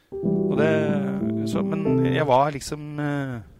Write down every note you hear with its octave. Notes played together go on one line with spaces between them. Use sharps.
G4
E3 G3
F#4
A2 G4
G3
A2
G3
C3 A4